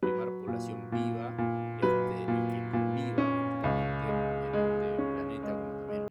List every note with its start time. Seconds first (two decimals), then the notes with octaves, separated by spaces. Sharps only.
0.03 F#3 B4
0.47 A#2
0.92 A#2
1.38 A#2
1.82 F#3 B4
2.28 A#2
2.73 A#2
3.18 C#4
3.64 C#2
4.08 G#3
4.53 G#3
4.98 C#4
5.43 G#3
5.88 G#3